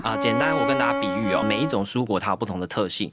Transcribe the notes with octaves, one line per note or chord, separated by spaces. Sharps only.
C#4
C#4